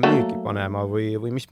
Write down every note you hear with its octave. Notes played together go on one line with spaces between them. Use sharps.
F#3 A3 A#3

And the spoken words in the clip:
müügi panema või, või mis